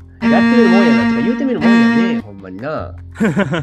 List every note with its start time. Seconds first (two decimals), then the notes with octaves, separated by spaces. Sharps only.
0.23 A#3
1.62 A#3